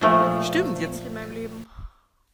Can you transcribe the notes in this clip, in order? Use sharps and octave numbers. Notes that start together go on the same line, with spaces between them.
A#2 F3 A3